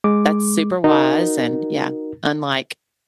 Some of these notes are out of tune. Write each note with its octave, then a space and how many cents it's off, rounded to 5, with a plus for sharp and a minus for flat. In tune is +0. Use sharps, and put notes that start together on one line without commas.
G#3 +0 D6 +0
D#4 -10 F#4 +0 A#4 +0